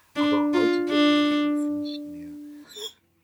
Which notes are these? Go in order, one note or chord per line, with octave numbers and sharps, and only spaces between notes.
D4
F4
D4